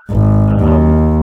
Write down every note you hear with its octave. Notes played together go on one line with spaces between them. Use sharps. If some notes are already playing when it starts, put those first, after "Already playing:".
G#1
D#2